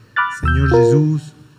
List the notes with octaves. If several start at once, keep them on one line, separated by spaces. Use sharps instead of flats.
B5 D6 F6 F#6 A6
D#2 E6 G6
F4 A#4